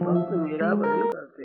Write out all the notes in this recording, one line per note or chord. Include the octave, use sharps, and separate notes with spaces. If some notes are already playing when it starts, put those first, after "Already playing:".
F3
E5
G#3
A#4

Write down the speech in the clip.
भक्त मेरा भजन करते